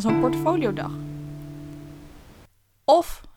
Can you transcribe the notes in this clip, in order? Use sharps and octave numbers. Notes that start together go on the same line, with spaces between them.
D3 E4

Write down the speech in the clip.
zo'n portfoliodag. Of